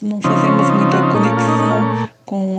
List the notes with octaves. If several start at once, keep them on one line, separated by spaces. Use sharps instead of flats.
C#3 F3 C4 D#4
D#4
C#4
C#4
D#4
D#4
F#4
D#4
A#2 A3 C#4 D#4
F4
F4
D#4
D#4
F4
C#4